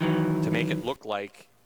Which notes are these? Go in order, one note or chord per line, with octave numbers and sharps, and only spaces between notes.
D#3 E3 F#3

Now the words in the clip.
to make it look like